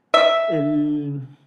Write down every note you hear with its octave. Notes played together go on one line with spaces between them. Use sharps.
E5